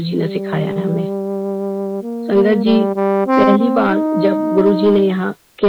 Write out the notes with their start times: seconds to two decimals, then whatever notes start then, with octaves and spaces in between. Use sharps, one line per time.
0.17 G3
2.03 A#3
2.35 A#3
2.65 G3
2.96 G3
3.27 C4
3.58 C4
3.89 D#4